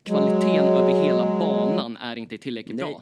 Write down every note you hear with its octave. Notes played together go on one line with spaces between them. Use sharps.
F#3 G#3